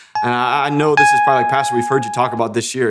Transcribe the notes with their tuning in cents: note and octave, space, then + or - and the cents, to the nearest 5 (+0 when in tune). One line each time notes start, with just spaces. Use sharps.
G#5 +40
G#5 +0